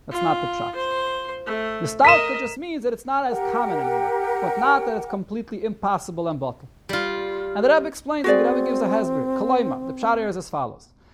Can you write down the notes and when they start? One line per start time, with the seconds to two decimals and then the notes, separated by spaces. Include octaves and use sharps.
0.12 F4
0.76 C5 C6
1.46 A3
2.05 A#4 D#5 B6 D#7 E7
3.29 G4 A#4 F#5 G5
6.89 G3 F4
8.24 C4 F#4 G#4 D5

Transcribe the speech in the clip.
That's not the pshat. Nistalka just means that it's not as common anymore, but not that it's completely impossible and bottle. And the Rebbe explains, the Rebbe gives a hezber. Kalaima, the pshat is as follows.